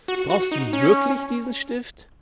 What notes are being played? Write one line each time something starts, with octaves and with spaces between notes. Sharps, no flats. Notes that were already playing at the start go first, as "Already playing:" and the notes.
F#4
F#4
D#4
C#4